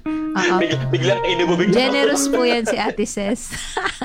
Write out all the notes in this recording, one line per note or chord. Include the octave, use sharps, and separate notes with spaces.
D#4
F4
D#5
C3
A#4
F3
G#3
B4
C#4
E4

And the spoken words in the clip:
Uh-oh. Big, biglang inububig Generous po yan si Ate Ces.